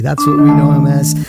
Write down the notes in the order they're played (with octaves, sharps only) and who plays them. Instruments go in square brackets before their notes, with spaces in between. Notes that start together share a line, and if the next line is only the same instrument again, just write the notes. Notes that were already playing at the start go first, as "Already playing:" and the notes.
[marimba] D4
D4
D#3
A3